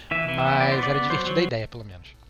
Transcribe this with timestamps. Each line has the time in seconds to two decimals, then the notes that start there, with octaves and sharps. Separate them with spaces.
0.11 E3 E5
0.28 E3
0.38 E5
0.45 B3
0.60 B3 D5
0.72 C5
0.77 B3
0.83 D5
0.94 B3
1.10 F#3 C5
1.27 F#3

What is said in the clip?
Mas era divertida a ideia, pelo menos.